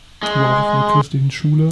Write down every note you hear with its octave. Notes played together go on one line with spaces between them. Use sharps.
G#3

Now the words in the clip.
aber auch auf einer christlichen Schule.